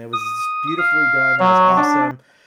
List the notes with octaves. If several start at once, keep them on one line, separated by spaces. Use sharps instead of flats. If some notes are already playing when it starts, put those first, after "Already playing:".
D#6
F5
F#3
D4